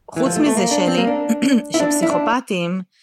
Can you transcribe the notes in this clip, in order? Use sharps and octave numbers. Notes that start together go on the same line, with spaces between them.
E3
F3
A3
A3
A#3
D4
C4
A#3
D4
E4
D4
E4
D4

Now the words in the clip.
חוץ אחרים. מזה, שלי, שפסיכופטים